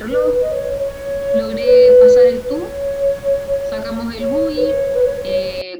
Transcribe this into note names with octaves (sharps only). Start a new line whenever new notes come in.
B4
B4
D#5
C#5
C#5
C#5
B4
C#5
C#5
B4
C#5
B4
C#5
C#5